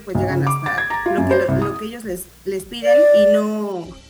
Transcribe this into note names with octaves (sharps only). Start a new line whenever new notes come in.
B1
C#3
D6
A6
G#6
A#5
F4
F#2
C5
C2
D#6
D5